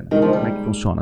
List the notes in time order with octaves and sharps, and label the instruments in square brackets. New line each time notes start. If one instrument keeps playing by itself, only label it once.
[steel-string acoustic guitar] D#3 [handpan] G#3 D#4 G4
[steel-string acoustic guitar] F3
G3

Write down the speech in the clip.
né? Como é que funciona?